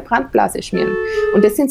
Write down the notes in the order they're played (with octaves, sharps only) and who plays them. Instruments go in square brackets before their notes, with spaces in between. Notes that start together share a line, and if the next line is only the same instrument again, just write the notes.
[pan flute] F#4 [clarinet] A4
[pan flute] G#4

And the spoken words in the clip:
Brandblase schmieren. Und das sind